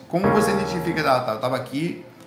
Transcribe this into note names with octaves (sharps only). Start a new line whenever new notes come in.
D#2 C#3 A#3 C#4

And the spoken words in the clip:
Como você identifica? Ah, tá, eu tava aqui,